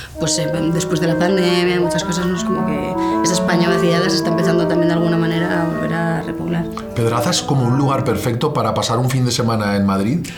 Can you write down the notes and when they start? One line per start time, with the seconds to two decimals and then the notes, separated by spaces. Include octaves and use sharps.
0.15 D#4
0.34 C5
0.53 G3
0.71 F#4
0.89 D#4
1.08 C5
1.27 G3
1.45 F#4
1.64 D#3
1.82 D#4
2.01 G3
2.19 F#4
2.37 A3
2.56 F#3
2.74 F#3
2.93 E4
3.11 A3
3.30 F#3
3.48 A3
3.66 G4
3.85 D#3
4.04 E4
4.22 A3
4.41 G4
4.59 D#4
4.77 D#5
4.96 A3
5.14 A4
5.32 D#4
5.51 D#5
5.70 A3
5.88 A4
6.07 D#3
6.25 E4
6.44 A3
6.62 A4
6.80 G3
6.99 D#4
7.18 A2
7.36 B3
7.55 G3
7.73 D#4
7.91 G3
8.10 D#3